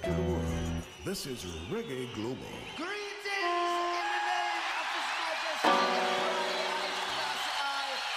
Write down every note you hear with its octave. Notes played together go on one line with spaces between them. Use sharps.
E2 E5
F4
G#5
F#3 G3 A#3 B3 D4